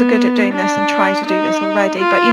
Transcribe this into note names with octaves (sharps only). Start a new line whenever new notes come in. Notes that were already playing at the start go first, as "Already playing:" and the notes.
Already playing: B3
D4
D#4
F4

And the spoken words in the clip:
are good at doing this and try to do this already. But, you